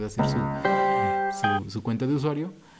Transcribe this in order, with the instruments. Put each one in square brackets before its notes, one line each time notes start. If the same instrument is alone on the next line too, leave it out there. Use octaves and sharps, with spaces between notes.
[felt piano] C#2
[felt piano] G3 [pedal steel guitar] G4 C5
[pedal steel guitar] G#4 G5